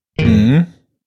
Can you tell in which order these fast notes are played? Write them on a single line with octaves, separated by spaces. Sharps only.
D#3 G#2 F2